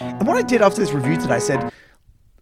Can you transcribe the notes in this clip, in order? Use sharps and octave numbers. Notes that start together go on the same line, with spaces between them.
B2
B3
G#3
G#3
B3
G#3
A#2